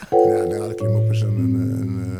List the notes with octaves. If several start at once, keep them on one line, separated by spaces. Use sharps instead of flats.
F4 A4 B4 C#5 F#5 G5
A2 C#5
C4